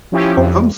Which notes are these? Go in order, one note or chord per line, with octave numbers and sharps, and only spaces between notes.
F3 C#4 E4 G4
F2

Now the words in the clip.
Bom, vamos